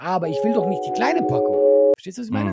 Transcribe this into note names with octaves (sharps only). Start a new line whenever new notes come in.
G#4 C#5 G#5
D#4 F#4 B4 F#5
D#4 F#4 B4 F#5
D#4 G#4 C#5
D#4 G#4 C#5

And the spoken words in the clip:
aber ich will doch nicht die kleine Packung. Verstehst du, was ich meine?